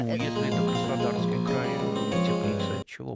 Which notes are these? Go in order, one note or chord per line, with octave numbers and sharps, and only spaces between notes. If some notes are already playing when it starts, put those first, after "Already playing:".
A#2 D#5
G#3
A#1 F5
C4
F5
A#2
G#3
A#1
A#1
C#3 D#5
G3
C#2
C4
F3 C#5
G#3
G2
C4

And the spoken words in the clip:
Ну, э, если это Краснодарский край и теплица, чего